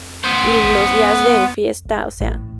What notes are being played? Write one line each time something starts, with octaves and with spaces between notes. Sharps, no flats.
B3 C5